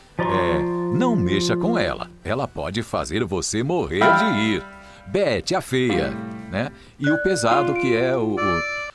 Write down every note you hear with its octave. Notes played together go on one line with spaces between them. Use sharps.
F3 D5 A#5 C6 C#6
G3 E5 F5 G5 B5 F6
A2 C3 G3 C4 E4 G4 F5
D5 F#6
F4
D7
D5 E6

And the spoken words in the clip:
É, não mexa com ela. Ela pode fazer você morrer de ir. Bete a Feia né? E o pesado que é o,